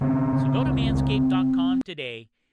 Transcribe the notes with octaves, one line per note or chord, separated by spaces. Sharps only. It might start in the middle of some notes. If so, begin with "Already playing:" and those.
C#3 C4
C#3
C#2